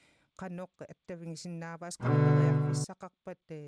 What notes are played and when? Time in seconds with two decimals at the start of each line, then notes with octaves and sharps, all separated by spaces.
2.01 B2 D3